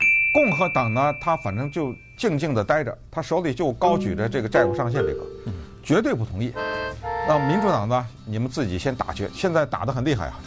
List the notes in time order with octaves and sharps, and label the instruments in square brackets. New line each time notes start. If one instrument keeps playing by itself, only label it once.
[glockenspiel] D7 E7
[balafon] G3 F#4
F4 B4 G#5
G4 A4 A#4
[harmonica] A3 D#4 C5
A4 A#4 F5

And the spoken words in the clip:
共和党呢，他反正就静静的待着，他手里就高举着这个债务上限，这个绝对不同意。那民主党呢，你们自己先打去，现在打得很厉害啊。